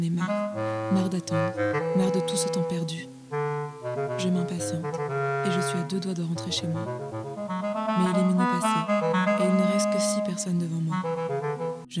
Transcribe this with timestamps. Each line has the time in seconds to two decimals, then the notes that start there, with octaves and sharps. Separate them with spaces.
0.20 F#3
0.28 G#3
0.53 A2
1.30 A2
1.55 G#2
1.73 D3
1.80 E3
3.32 D3
3.83 B2
3.96 C#3
4.08 B2
4.32 C#3
4.58 G#2
4.83 D3
4.91 E3
4.98 D3
5.08 C#3
6.35 A2
6.48 F#2
6.56 A2
6.60 G#2
6.73 A2
6.86 B2
6.99 C#3
7.12 A2
7.23 C#3
7.36 G#3
7.48 F#3
7.62 G#3
7.74 A3
7.87 A3
8.05 F#3
8.13 G#3
8.38 B3
8.63 A3
8.88 G#3
9.01 E3
9.13 F#3
9.26 G#3
9.39 G#3
10.91 F#3
11.03 E3
11.16 E3
11.29 C#3
11.41 D3
11.59 E3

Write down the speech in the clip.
ai marre, marre d'attendre, marre de tout ce temps perdu. Je m'impatiente et je suis à deux doigts de rentrer chez moi. Mais il est minuit passé et il ne reste que six personnes devant moi. Je